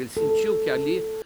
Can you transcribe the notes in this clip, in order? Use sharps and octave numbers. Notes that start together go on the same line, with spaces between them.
A4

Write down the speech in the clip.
Ele sentiu que ali